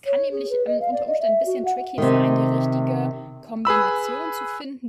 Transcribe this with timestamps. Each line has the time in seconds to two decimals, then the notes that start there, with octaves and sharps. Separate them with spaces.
0.06 C#5
0.32 G#4
0.49 B4
0.67 D#5
0.80 F5
0.93 D5
1.07 D#5
1.20 E5
1.46 F#4
1.65 F#5
1.98 C3 D#3
3.65 G#4 B4 B5 E6